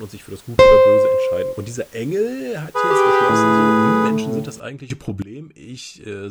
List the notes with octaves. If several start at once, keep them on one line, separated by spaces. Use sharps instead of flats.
C5
G#4 B4
G4
A2